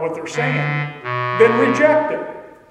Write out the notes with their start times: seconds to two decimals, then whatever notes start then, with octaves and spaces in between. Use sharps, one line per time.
0.32 D3
1.03 B2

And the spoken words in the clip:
what they're saying. Then reject it.